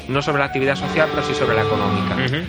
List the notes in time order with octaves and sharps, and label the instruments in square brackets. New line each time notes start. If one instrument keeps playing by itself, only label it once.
[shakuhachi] F#5
[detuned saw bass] F#2 [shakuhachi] C#6
[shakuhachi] G4 [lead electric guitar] A4 F#5
[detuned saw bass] G#2 [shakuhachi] D6
[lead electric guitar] F#3 B3